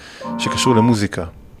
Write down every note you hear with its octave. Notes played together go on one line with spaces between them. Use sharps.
C5
F2 D3 G3 A#3 D5
C5
A#4